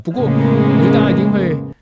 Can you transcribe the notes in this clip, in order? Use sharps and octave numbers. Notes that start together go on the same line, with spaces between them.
F2 A2 C#3 G#3 A#3 B3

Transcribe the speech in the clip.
不过，我觉得大家一定会